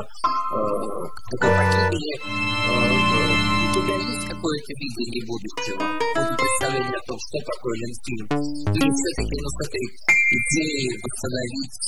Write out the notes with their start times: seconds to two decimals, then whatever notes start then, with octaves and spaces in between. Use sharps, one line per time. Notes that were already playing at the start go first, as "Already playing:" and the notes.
0.24 C6 D#6 E6
1.42 F#2 A#4 B4 D5 A5 F#6
2.22 A#1 G#2 D4 C6 E6
5.57 B4
5.80 D#4
6.00 A#4
6.15 E4
6.39 C5
6.61 G4
8.31 D3
8.67 G#2
8.81 C#4
9.18 A1
10.09 C7 D7